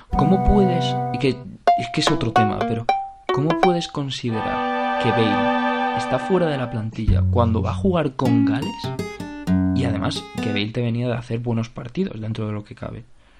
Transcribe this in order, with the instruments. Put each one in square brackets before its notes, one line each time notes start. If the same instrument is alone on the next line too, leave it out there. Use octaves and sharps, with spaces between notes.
[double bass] C3 B3 [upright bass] F#3 G3 [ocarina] F#5
[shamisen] F5
E3
F#4
A#3
G5
F#4
E4
G5
[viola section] B3 D5 G5 A5
[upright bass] F#2 F#3
[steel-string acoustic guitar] C#4
A#5
C3
G#4
D4
F#2
G#4
B3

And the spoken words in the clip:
¿cómo puedes, y que es que es otro tema, pero ¿cómo puedes considerar que Bale está fuera de la plantilla cuando va a jugar con Gales? Y además que Bale te venía de hacer buenos partidos dentro de lo que cabe.